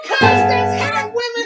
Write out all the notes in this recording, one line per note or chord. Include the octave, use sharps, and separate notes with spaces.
G2 B3 G#4 A5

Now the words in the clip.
Because mean? that's how women